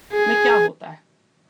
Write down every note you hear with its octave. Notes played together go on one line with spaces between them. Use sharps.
G#4